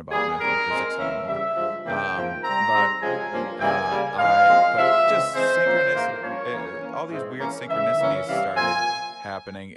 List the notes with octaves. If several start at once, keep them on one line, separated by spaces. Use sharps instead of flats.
E3 G3 A#3 G#4
G#2 G3 C4 A#4
A#2 G#3 C4
E3 A#3 C#4 E5
C#3 E3 G3 E5
G2 F3 G#3
C#3 E3 A#3 C#4 G5
G#2 F3 A#3
C3 G3 C4 A#5
G#2 G3 C4
C3 F3 G#3 C#4 G#5
G2 F3 A#3 C#4
C#3 E3 G3 A#3 G#5
C#3 G3 A#3
E3 G#3 C#4 F5
A#2 F3 G#3 C4
C3 F3 G#3 E5
C#3 E3 G#3 C4
E3 G#3 C4 C5
A#2 F3 A#3 C#4
G#2 E3 A#3
G2 F3 A#3 C#4 C#5
E3 A#3 C#4
E3 A#3 C#4
G#2 E3 G#3 C4
E3 A#3 C#4
C#3 E3 G#3 E5
E3 A#3 C#4
C3 E3 G3 C#4 F5
A#2 F3 C4 G#5